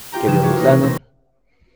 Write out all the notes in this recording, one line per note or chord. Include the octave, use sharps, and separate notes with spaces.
F4 G4 G5 A#5
C#3 E3 F3 G#4 G5 E7
F4 F#4 A4 C#5 D5 E5
A3 A#3 C#4 D#4 F4 A#4
C3 C#4
E1 C6 E6 A#6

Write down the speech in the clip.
que Dios lo sane.